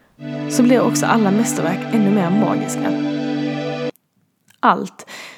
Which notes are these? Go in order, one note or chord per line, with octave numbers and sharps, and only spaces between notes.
D3 B3 D4 E5
G5
E5
E5
B4
D5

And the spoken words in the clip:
Så blir också alla mästerverk ännu mer magiska. Allt